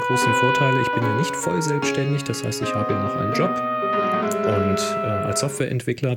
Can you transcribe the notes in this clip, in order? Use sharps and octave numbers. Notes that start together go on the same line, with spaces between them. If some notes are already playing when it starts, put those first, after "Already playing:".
Already playing: B4
B3
C3 C4
D4
C#3 C#4 B4
A#4
C#3 C#4
C4 D#5
B3
C3 C4
A#3
B2 B3
G3
G#2 G3 G#3
F#3
A2 A3
G#2 G#3 E5
G3
G3
G#2 G#3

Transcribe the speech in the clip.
großen Vorteile. Ich bin ja nicht voll selbstständig, das heißt, ich habe ja noch einen Job. Und äh, als Softwareentwickler,